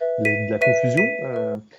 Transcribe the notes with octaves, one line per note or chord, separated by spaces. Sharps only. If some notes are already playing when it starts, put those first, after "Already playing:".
Already playing: B4 E5
B6 D#7
B4 E5 B6 D#7
B6 D#7
B4 E5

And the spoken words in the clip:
de la, confusion, euh,